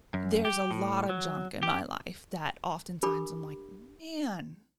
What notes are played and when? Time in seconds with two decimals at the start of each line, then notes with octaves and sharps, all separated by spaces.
0.14 F#2
0.45 G4
0.71 A2
1.09 F#3
1.63 G4
3.03 D4 G4 A4 A#4 B5 D6